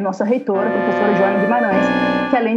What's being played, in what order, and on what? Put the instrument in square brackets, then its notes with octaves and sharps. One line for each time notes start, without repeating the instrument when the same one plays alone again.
[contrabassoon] B2 [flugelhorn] F3 [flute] D5
[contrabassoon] B1 [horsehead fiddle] C4 G#5 [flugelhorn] D4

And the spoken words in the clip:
nossa reitora, professora Joana Guimarães, que além